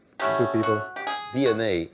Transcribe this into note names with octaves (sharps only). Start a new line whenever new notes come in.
F#3 A3 C#4 E4 G4
F#4
G4
G#4
F#4